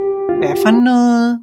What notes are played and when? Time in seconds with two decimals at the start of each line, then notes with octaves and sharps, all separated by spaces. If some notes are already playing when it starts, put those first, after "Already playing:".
Already playing: G4
0.29 F4
0.41 F#4
0.53 G4